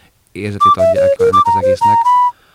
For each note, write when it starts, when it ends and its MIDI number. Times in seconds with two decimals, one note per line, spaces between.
0.61 0.72 86
0.79 0.95 76
0.95 1.13 73
1.20 1.29 70
1.33 1.41 86
1.45 1.62 82
1.62 1.73 72
1.81 2.02 82
2.05 2.28 83